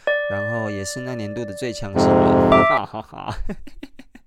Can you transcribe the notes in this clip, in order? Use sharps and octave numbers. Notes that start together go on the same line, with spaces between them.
D5
F2 G#2 C3
E5 D6